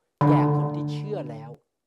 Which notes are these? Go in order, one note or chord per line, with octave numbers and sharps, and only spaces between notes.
D3